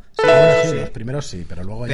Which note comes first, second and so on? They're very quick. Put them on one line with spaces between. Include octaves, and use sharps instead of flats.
A4 B4 E5